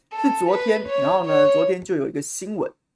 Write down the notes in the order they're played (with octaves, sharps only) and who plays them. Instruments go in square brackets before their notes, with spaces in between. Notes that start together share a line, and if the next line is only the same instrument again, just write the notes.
[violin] A4
B4
C#5
C#5